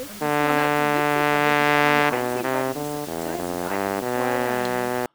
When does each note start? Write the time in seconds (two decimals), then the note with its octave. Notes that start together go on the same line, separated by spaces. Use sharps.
0.22 D3
2.12 B2
2.43 C3
2.75 D3
3.07 E2
3.39 F2
3.70 G2
4.02 B2